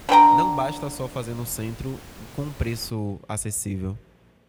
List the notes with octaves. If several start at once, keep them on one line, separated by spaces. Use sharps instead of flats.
D3 B4 G5 A#5